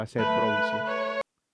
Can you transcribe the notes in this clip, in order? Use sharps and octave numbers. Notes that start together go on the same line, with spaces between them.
A3 B4
C#5